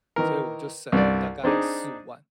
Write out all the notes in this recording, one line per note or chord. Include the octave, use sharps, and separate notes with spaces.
D#3 E3 A#4
C2 G2 D5
C4 D4 D#4 G#4